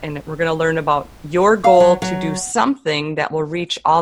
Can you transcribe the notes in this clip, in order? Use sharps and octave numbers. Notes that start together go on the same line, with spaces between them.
F5
F#3
F#3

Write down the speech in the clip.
And we're going to learn about your goal to do something that will reach all